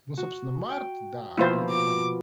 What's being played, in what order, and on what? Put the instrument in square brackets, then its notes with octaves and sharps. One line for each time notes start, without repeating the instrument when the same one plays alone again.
[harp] F#4
G5
[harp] B2 F3 A#3 [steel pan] E4 F4 C5
[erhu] D6